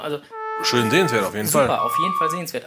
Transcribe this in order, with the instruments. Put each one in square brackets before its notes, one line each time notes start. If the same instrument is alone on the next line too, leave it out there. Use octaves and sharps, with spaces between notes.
[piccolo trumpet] A4
[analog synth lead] C#6 [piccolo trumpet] D6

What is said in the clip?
Also Schön sehenswert auf jeden Super, Fall. auf jeden Fall sehenswert.